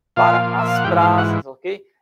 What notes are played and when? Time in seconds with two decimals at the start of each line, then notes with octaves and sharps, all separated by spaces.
0.16 A#2 F3 F4 F5
0.59 E5
0.68 F5
0.76 F#5
0.84 G#2 E3 G4 G5
1.01 F4 F5
1.18 F#4 F#5